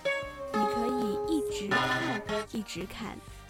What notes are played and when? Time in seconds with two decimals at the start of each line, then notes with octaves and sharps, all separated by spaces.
0.05 C#5
0.54 G#4
1.71 B2
2.29 G#3